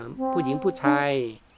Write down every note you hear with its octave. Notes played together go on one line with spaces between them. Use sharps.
C4
D4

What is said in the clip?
ผู้หญิงผู้ชาย